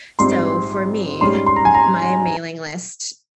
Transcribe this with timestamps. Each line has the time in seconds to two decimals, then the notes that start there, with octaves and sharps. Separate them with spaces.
0.19 A#1 G#2 G3 C4 C6
1.21 G#2 G3 C#4 C6
1.46 C6
1.56 A#5
1.65 G#5
1.75 A#5